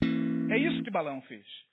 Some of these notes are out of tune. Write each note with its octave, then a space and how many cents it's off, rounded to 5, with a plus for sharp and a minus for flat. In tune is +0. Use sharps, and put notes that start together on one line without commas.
E3 +0 A#3 -30 C#4 -40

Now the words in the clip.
É isso que Balaão fez.